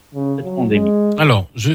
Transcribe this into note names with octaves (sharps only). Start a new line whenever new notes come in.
C#3
F#3
G#3